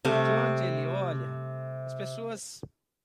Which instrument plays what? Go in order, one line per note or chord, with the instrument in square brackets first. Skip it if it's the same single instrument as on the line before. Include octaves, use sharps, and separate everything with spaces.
[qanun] C3 G3 A3